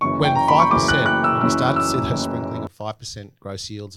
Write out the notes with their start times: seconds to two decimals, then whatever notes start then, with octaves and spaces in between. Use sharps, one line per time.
0.01 F#1 F#2 E3 C#6
0.24 G5
0.35 A#5
0.48 B5
0.59 C#6
0.71 F#1 F#2 E3 D6
0.88 F#6
1.06 F#6
1.24 E6
1.41 F#1 F#2 E3 E6
1.76 E6
2.12 F#1 F#2 E3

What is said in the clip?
when five percent, when we started to see those sprinkling of five percent gross yields